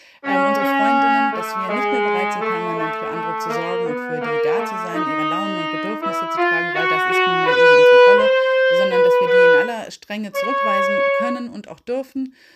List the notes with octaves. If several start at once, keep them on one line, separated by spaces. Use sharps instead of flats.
C#4
C#4
A3
G#3
A3
A3
A3
A#3
B3
A#3
A3
D#4
E4
F4
F#4
F#4
B4
C5
B4
B4
C#5